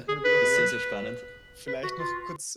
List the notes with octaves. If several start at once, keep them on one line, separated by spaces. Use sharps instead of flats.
G#4
B4
B4
F#4
F4